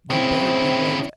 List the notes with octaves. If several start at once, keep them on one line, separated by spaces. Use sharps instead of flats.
C#3 C4 E4